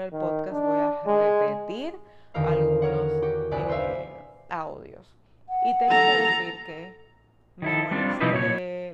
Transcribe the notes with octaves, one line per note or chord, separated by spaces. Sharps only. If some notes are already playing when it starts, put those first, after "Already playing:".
D#3
D4
G#3
E2 D3 D#3 G4 A#4 F5
A#4 C#5 F#5
F#4 G4 F#5
G1 C2 D5 G#5 F#6 B6
B4 C5 D5 E5 F5
F#5
A4 A#5
D#3 E4 A4
G3 C4 D4 F4
C3 F3 D#4 E4 B4
A#2 C#5